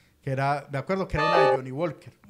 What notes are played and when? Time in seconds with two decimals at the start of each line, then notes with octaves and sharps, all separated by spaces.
1.17 D5 D#5 A5
1.33 G4 C5 G#5